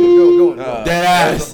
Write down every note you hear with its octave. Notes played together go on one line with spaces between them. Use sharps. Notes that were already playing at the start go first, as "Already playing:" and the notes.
Already playing: F4